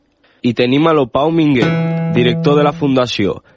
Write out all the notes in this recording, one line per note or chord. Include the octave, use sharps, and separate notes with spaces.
E3